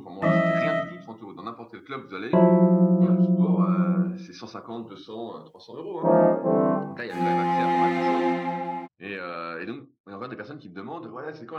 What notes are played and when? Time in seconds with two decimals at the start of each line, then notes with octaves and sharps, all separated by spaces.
0.22 E3 F3 G3 C#4 D#5 E5
2.33 F3 F#3 E4
6.02 E3 F3 G#3 A#3 C#4 D#4
6.42 D3 E3 G3 A3 C4
7.11 F3 C4 F4 G#5